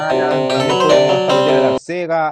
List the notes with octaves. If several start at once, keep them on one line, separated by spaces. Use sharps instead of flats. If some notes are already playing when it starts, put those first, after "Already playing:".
Already playing: D4 D5
C3
C3
C3 G4
A4
F#3 B4
C5
C3 D4 D5
F#3
G3 C4 C5
C3